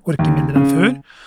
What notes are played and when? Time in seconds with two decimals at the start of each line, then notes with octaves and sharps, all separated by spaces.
0.19 D#2
0.55 C#3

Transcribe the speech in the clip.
orker mindre enn før,